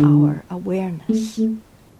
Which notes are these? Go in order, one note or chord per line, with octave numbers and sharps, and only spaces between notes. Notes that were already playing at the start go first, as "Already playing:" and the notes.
Already playing: D3
A3
A3